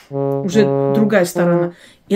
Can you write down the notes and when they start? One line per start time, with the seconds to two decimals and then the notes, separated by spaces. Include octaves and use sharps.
0.12 C#3
0.54 C#3
1.35 F3